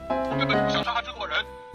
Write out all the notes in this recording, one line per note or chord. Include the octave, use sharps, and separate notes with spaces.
C4 E5 G#5
C#3
G#3 D#5 F#5